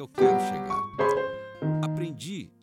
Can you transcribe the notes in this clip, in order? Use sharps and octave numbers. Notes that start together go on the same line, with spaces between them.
F#3 G3 B3 G4
C#6
C#4 G#4 C5 C#5 B5 C6
C5
D#3